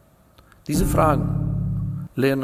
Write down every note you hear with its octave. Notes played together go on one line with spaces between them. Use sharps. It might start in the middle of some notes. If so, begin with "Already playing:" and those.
G#1 C#3 F3 D4